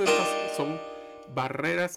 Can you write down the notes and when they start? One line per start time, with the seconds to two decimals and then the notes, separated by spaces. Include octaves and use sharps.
0.06 D4 D#4 F4 G4 A#4 A5